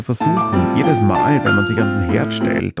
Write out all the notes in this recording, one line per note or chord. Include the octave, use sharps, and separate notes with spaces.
A2 A5
D6
G3 C4 F4
F3 G5
D4 F4 A5
F3 F6
C4 F4
A2
F3 A3 C4